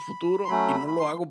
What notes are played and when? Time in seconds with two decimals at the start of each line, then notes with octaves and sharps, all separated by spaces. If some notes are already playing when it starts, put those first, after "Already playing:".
Already playing: B5
0.45 C6
0.48 F#3 A3 C#4 B5
0.88 B5
0.99 C6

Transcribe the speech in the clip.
futuro y no lo hago